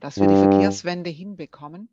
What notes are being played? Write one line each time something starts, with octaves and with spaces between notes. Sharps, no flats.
G2